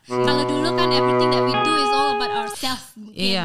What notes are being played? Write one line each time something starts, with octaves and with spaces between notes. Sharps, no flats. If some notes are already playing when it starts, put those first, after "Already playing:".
B2
G#4